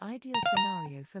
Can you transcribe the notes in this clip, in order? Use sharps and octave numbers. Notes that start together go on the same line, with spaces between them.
A#5
F5
A#5